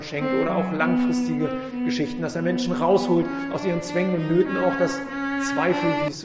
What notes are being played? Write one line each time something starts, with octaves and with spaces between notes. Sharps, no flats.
C4
F#3
B3
C4
B3
B3
B3
B3
C#4
D4
D4
D#4
C#4
C#4
D4